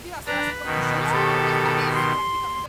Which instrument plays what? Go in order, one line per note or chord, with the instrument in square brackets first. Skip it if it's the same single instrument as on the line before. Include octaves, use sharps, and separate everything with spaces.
[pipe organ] D4 A#5 [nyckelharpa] B4
[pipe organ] B2 D#3
[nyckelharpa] G4 A4
C6